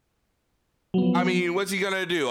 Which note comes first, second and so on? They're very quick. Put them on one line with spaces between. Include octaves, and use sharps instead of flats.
F#3 B3 F3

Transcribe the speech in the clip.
I mean, what's he gonna do?